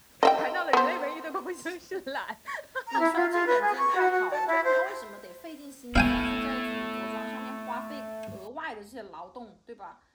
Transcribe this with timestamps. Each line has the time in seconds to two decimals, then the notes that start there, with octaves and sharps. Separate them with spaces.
0.23 D#5 E5 G5
0.73 B3 C5
2.86 A#5
2.99 E4
3.14 F4
3.31 F4
3.46 B4
3.61 G#4
3.77 C#6
3.95 F#4
4.12 F#4
4.30 A5
4.48 E4
4.64 C5
5.96 A3 B3 E4 F5 G5 G#5